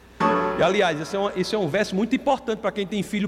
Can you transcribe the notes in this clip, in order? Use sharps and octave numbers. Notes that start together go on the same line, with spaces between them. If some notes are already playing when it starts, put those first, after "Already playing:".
G2 F#3 A3 A5 C#6 D#6